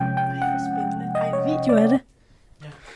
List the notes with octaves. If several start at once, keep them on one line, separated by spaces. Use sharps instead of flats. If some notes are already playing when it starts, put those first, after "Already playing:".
Already playing: C3 F3 G#3 C#4 G5
G5
F#5
D#5
C#5
D5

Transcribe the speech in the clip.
hvor spændende. Har I en video af det?